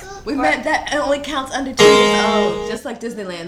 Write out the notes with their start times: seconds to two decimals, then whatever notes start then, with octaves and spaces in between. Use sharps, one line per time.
1.79 G#3 A#3